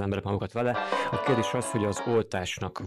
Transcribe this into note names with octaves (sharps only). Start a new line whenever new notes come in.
G3 G4 F5 G5 A5
C#4 B4 C5 D#5
A3 A#3 B4 D5
B3 C#4 D4 G#4 C#5
C#4 E4 F4
C#4 A#4